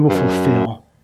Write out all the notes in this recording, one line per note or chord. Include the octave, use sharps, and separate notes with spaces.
G2
F#2